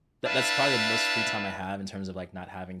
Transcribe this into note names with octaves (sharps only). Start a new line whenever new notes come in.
D4 E4 B4 E5 F5 A5